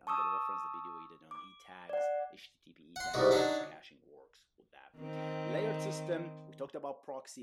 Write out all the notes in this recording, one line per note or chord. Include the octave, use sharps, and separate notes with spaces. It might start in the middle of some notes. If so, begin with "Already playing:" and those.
A5 C#6 D#6 E6
D6
D5 F#5
F#5 C6
C2 G#2 B2 F#4
F#3 D4 D#4
D#3 C4